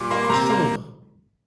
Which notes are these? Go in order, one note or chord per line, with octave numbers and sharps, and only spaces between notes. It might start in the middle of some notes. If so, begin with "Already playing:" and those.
Already playing: A#2 G3 D6
A#3 C6
C6
C3 A#5
A#3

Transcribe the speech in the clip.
versorg?